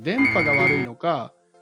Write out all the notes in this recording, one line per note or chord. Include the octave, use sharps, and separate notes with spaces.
A2 C7
C#7
C7
C#7
C7
C#7
F#3 C7
C#7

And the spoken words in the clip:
電波が悪いのか、